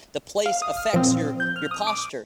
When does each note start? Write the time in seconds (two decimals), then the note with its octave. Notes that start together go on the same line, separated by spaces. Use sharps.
0.46 F5
0.62 D#6
0.77 F6
0.93 A#2 F3 C4
1.40 G6
1.56 F6
1.71 D#6
1.87 D6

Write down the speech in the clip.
The place affects your, your posture.